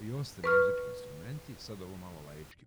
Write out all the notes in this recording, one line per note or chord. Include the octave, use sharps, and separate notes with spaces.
B4 C#6 F6